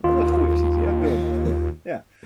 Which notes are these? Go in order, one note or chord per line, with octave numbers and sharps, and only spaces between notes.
D#2 F4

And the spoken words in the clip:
Dat is een Ja, goeie. precies, dat ja. ik doen. ja.